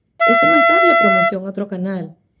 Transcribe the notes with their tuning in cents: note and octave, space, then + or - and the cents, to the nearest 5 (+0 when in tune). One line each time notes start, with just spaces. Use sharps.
E5 +40